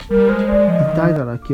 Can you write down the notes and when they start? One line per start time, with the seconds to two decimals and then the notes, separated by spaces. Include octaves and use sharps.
0.10 G3 A#4
0.29 G#3 C5
0.48 G#3 D5
0.67 F3 D#5
0.79 D3
0.88 D#3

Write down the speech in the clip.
痛いなら今日。